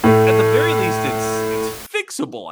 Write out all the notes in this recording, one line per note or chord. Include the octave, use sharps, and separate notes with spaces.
A2 A3